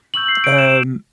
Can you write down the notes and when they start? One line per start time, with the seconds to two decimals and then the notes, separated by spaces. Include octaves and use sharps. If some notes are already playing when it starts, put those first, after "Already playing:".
0.14 C#6 E6 G6 F#7
0.28 C7
0.44 D7
0.58 E7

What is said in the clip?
Ehm,